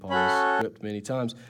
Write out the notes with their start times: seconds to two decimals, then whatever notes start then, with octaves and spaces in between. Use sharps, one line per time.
0.10 C#4 F#4 A4 B5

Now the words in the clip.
Paul was whipped many times.